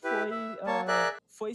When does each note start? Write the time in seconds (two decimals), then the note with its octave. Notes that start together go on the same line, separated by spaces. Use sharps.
0.04 E4 G4 B4
0.31 E5
0.67 A#3 C#5 A5
0.88 G#4 A#4 D5 E5 F#6